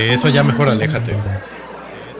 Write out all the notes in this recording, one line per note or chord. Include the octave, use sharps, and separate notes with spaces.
B3
B3
A#3
A3
A#3
A3
D#3
A#2
G#2
G2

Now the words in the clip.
eso ya mejor aléjate.